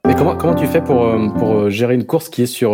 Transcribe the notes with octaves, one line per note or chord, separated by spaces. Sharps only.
F2 G4
C3 F3 D4
F2 F4
F4
C3 F3 D4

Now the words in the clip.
Et comment comment tu fais pour euh, pour euh, gérer une course qui est sur